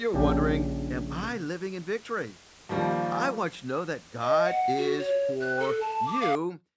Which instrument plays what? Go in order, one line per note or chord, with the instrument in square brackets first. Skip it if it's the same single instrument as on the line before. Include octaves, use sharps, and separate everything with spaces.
[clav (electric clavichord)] A#1 C#3 D4 G4
[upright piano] D#2 F3 G3 A#3
[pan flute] D#5
F#5
F#4
C#5
F#6
A4
A5
D6
F5